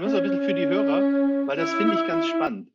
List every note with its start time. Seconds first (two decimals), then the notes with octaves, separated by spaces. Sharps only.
0.06 C#4
1.60 E4
1.86 E4
2.12 E4